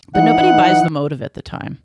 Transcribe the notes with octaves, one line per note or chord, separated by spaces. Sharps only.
E3 D#4 F#5